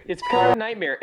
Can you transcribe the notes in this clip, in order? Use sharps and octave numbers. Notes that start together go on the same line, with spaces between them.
B5
A#2 F#3 B3 A#5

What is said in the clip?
It's becoming a nightmare.